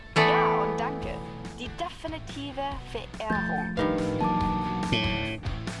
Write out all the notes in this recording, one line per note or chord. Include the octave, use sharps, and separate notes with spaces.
E3 A3 B3 D5
F3 A3 G6 A6
G2 D#3 B4 F5
E3 F#3 A#3 A5 D6
A2